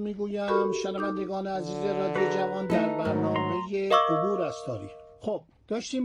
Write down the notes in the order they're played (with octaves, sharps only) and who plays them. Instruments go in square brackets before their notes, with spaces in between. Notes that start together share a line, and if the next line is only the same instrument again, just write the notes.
[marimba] F#4 G4 A4 A#4 B5 C#6
D#4 D6 G6
[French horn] D3
[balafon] F#4 G#4 [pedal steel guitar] B4 A#5
[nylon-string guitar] A3 D#4 A4 [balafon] E4 E5
[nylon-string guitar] G#2 [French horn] F#3 [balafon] A#4
[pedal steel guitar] A#5 C6
[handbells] A#4 D#5 F5 C#6 D6 E6